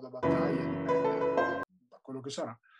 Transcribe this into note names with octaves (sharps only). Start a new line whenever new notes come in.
F#1 F#2 E3 B4
B4
A4
B4
C5